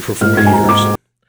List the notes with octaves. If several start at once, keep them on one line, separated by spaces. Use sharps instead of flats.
G#2 F6
G#6
G#2 G#5
A#5
G#2 D6